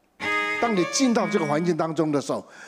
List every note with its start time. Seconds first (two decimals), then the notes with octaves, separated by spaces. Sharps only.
0.20 D#4 G#4
0.74 C#5 D5
1.17 G#3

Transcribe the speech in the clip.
当你进到这个环境当中的时候，